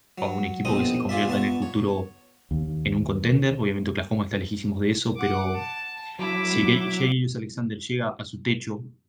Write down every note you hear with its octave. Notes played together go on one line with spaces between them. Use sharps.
F#3
A#1 B2 C4 D#5 D#6
F4 G#4 D5 E5
B3 A5 C#6
C#5
D#2
F#5 D6
A5
F#3 E4 D6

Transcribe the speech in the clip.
a un equipo que se convierta en el futuro en un contender. Obviamente Oklahoma está lejísimos de eso, pero si James Alexander llega a su techo,